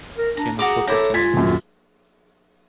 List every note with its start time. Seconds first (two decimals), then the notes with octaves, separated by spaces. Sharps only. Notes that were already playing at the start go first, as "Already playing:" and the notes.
0.18 A#4
0.37 D4 A#5
0.59 F#4 G#4 A#5 D6
0.87 E4 A4 C#5 A#5 D6 G6
1.14 F4 G#5 A6 B6
1.33 D#1 F#2